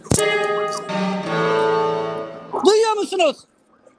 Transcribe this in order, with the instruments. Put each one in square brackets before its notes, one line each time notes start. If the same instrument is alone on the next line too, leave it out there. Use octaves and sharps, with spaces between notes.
[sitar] G4 G#4 D#5
F#3 G4
E2 A2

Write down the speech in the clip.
Duyuyor musunuz?